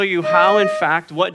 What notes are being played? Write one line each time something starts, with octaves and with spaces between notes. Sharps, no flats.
D#5